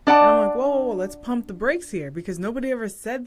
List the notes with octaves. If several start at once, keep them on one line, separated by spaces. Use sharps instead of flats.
D4 D5 F#5 A5